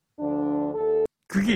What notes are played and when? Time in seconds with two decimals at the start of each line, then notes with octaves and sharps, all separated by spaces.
0.19 D2 D3 F3 D4
0.74 D#2 A4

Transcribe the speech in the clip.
그게